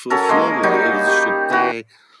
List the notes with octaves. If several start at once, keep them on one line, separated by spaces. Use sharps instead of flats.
F#3 C#4 A4 A#4
G#3 A#3 D#5
F#3 G3 D#4
G4
E3 F#4